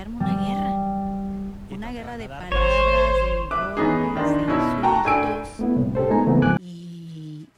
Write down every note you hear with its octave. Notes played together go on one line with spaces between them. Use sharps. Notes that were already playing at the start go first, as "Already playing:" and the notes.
G3
G#1 C5 C#5
E5 D6 F#6
E3 B3 C#4 D#4 G#4
D#3 D4 D#4 C6
B2 C#4 D#4 E4
F#4 G5 A5 A#5 C#6
A2 D4 G#5 E6 D7
A3 B3 E4
C2 A2
C#4 G4 A4 C5
G#3 A3 B3 D#4 G#5 A#5
C2 C#3 E3 A3 B3 C4
C#2 G#2 F3 G#5 D6 F#6